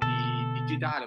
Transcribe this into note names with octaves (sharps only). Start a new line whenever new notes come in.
B2 D3 E3 A4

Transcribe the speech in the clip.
di digitale,